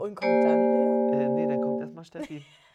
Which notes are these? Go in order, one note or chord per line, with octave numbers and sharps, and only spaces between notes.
A#3 G4 C5 D5 G#5